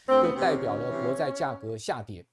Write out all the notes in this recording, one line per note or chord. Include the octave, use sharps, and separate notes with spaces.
D2 C4
B3
C3 E3 C4
C#4
D2
C3 E3